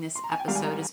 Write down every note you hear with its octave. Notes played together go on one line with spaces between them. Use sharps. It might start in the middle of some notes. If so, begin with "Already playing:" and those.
C6
A#5
G#5
G5
G#1 G#2 G3 F5
G#5
A#5